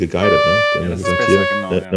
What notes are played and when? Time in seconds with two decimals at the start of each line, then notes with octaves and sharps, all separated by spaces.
0.23 D5
1.05 C#5